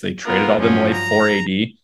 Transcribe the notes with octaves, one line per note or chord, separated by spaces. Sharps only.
B3 F4 A#4
G2 F3 F#3 C#4
A#5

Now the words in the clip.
They traded all them away for AD.